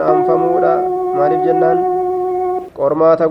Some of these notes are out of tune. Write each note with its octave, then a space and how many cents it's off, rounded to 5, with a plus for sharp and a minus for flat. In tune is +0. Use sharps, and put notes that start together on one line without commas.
F#4 -20